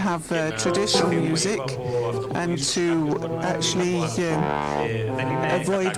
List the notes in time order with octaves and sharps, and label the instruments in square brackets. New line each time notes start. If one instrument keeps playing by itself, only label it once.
[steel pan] F4 C5
G3 F#4 G#4 B4 G5
G4
[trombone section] E3
D2
C3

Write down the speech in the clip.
have uh, traditional music and to actually uh, avoid